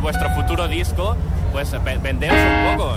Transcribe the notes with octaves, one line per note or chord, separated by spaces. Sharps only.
F#5
D#4 G#4 F5 G#5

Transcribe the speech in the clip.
vuestro futuro disco, pues ve- vendeos un poco,